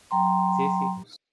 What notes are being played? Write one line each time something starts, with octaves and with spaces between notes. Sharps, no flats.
F#3 G5 A#5 C6